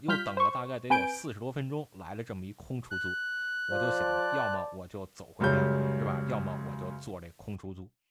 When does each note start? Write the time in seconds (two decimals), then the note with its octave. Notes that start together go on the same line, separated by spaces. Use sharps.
0.08 G3 F4 F6 G6 B6
0.37 C5 C#6
0.90 C4 B4 G#5 G6 D7
2.91 F#6
3.71 F3 C5 D5 A5
5.40 C#2 F#2 C#3 G3 C#4 G6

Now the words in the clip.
又等了大概得有四十多分钟，来了这么一空出租，我就想要么我就走回家，是吧？要么我就坐这空出租